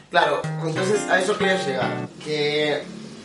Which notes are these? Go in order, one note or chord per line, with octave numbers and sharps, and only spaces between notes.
B4 D5 E5 A5
D#3
C3 G3 C4 F#4 C5
C4 D4 F4
F#3 G#4 A#4 G5
B2 D3 F#3 A3 D4 F#4